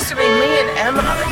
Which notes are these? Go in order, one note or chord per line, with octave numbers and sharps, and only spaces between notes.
A4 C#5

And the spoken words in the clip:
Supposed to be me and Emma.